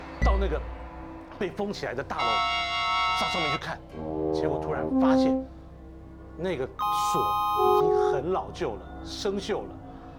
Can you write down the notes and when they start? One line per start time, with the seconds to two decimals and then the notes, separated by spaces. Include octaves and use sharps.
0.22 A#1 B6
2.18 F5 F#5 A#5 C#6 E6
3.93 D#2
4.90 C4
6.79 G#5 C6 D#6
7.58 F#4 G#4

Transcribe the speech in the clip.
到那个被封起来的大楼，到上面去看，结果突然发现那个锁已经很老旧了，生锈了。